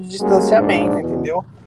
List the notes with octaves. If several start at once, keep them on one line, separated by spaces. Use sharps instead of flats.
G3 G#3 A#3 C#4 F#4 G#4
A#1 G#2 D4
E2 B2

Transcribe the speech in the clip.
de distanciamento, entendeu?